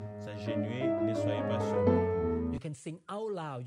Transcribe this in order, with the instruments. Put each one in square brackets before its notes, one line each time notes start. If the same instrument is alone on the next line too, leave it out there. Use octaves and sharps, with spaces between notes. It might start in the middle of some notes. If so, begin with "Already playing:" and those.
Already playing: [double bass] G#2
[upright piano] D4 D5
E4 E5
E4 E5
[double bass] G#2 [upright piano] D4 D5
[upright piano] C#4 C#5
A4
B4
[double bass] F#2 [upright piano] A3 A4
[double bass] E2